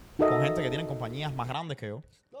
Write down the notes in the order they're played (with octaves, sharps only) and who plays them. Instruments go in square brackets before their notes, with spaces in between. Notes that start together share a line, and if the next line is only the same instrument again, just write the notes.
[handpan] D#4 F#4 A4 A#4 D#5 E5